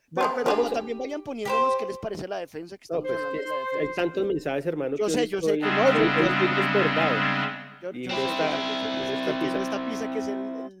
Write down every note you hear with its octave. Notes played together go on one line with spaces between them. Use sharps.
B3 G4 C5
C4 D4 G4 G#4
G4 A#4 C5
C5
C#3 G3 G#3 B3 C4 D4
C4 E4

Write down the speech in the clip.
pero, pero también vayan poniéndonos qué les parece la defensa que estamos hablando de la defensa. Hay tantos mensajes, hermano. Yo sé, yo sé que no, yo, estoy desbordado. Yo, y no sé, está, yo sé, que, no está pisa. que, no está pisa, que es el, el,